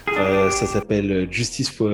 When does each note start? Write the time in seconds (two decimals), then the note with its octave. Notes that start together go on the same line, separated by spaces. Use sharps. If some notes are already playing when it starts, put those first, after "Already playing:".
0.08 G#4
0.16 D4
0.25 G4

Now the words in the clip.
Euh, ça s'appelle Justice